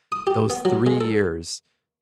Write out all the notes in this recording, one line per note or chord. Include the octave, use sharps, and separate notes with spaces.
D#6
G4
B3
F#3
G#3
A4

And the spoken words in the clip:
those three years